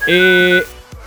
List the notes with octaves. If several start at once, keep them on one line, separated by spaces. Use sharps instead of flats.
G#6
G6
F#6
F#6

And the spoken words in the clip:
Eh,